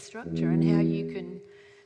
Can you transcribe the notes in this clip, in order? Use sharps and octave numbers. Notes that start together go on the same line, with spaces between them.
E2